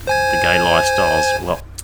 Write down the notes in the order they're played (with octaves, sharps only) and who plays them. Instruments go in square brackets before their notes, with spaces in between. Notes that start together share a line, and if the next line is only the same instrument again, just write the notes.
[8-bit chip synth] C5 G#5 G#6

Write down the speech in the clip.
the gay lifestyles. Well,